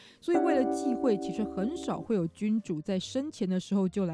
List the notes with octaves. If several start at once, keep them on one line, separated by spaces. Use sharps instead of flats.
C#4 E4 G4 D5 F#5